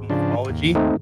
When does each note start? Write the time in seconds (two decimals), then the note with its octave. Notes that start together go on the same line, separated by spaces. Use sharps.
0.10 C#3 F3 D4
0.49 D#2
0.75 A3 C4 D#4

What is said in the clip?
morphology